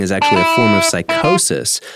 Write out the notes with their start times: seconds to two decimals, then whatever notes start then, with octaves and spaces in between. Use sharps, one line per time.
0.22 D4
0.36 E4
1.09 E4
1.24 F4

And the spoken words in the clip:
is actually a form of psychosis